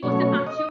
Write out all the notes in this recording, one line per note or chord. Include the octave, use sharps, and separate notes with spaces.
B2 F#3 A3 C#4 C#5
D#5